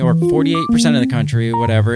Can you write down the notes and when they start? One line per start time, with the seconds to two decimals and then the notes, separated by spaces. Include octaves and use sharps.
0.02 E3
0.22 F4
0.37 C#4
0.55 D6
0.69 A#3
0.97 C4
1.14 D3
1.33 A#2
1.54 A#5
1.67 G#2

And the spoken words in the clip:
or 48% of the country, whatever,